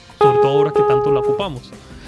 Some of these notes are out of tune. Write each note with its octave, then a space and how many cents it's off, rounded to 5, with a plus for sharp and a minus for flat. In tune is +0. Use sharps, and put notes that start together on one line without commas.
G#4 +0
G#4 +5